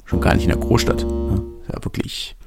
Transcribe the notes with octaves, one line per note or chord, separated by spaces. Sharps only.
C#2 A#2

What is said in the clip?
Schon gar nicht in der Großstadt. Ja, ist ja wirklich.